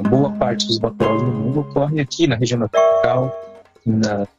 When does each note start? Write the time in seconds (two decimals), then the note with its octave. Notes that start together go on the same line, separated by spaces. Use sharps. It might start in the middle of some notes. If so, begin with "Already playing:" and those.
0.05 G#3
1.00 C#2 G#4 C#5 C6
2.74 A#4 D5 E5 G5 C#6